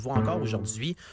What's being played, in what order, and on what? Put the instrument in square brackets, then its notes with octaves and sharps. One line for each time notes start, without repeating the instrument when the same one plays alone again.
[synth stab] A2